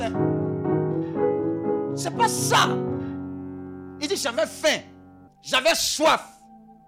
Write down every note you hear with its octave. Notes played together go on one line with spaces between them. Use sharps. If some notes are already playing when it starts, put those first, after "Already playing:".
Already playing: F#2
D#3 G#3 D#4 F#4
F#2
D#3 G#3 D#4 F#4
E3
G#3 C#4 G#4 B4
E3
G#3 C#4 G#4 B4
C#3
F#3 B3
C#3
F#3 B3
F#2